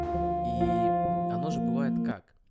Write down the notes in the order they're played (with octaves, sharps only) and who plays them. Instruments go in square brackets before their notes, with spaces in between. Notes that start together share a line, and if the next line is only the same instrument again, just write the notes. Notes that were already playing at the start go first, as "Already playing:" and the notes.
Already playing: [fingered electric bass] D2 [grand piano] F4
[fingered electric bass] F3
[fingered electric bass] F3 [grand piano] F4
[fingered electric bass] F3
A#3